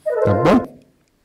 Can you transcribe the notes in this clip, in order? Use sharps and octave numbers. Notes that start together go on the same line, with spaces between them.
D#5
B4
A4
C5
F4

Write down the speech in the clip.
Tá bom?